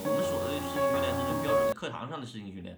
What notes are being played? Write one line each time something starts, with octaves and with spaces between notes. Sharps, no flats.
D#3 C#5
F2
F2
C#4
C#4 C#5
F2
C#4
D#3
A#1 C#5